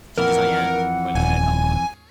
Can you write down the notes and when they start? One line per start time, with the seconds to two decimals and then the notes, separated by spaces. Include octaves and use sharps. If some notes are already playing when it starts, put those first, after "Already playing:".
0.18 F2 E3 A#4 F#5
1.15 D#1 G#5